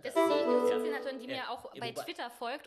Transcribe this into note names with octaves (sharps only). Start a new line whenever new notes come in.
E4 G4
D4 A4
B3 B4
A4